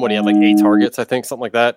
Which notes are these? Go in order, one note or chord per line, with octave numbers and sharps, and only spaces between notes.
G#3 D#5 F#5
D#4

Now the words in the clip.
What he had like eight targets, I think, something like that.